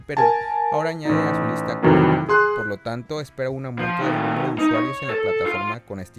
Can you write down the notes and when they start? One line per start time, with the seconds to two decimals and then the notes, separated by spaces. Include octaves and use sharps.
0.17 A#4 G#5 A5
1.05 A1 D#4
1.82 F2 A2 C3 D#3 E3 F#3
2.29 G#4 C6 F#6
3.79 F3
4.00 C3 D#3
4.59 D#4
4.74 C#5
5.10 A4
5.46 F4